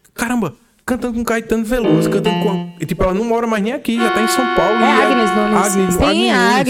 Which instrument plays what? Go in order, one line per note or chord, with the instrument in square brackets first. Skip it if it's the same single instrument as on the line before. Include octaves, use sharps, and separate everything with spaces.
[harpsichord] A1
F3
[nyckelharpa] F4 F#4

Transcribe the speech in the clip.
caramba, cantando com Caetano Veloso, cantando com. a- Tipo, ela não mora mais nem aqui, já tá em São Paulo. É Agnes Nunes. Agnes, Sim, Agnes a Nunes.